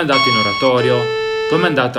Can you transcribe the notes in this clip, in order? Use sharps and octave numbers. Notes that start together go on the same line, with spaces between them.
C#6
A4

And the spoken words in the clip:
andato in oratorio, come è andato